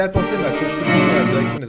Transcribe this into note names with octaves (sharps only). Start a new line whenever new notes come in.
D3 A3 G4 A#4
D4 D#4
A#2 C#3 F#3 D4 F4 F#4
A#2